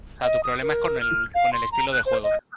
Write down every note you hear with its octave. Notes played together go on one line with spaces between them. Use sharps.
D#5
D#6
A#4
F6
F5
C6
A#5
F#6
C5
D#5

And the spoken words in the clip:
O sea, tu problema es con el, con el estilo de juego.